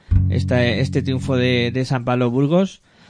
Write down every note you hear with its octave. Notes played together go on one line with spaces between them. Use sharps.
F#2 C#3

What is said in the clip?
este, triunfo de, San Pablo Burgos.